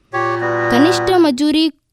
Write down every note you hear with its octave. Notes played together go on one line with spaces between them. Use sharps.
A#2 G4 C#5
G3 B3 F#4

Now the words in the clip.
ಕನಿಷ್ಠ ಮಜೂರಿ